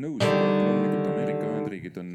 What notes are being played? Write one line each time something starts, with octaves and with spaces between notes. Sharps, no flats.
D3 D#3 G3